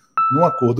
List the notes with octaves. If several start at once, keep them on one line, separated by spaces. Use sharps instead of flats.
E6